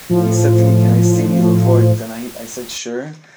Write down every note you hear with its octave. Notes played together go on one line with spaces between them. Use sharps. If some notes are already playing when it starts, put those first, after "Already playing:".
A2 F3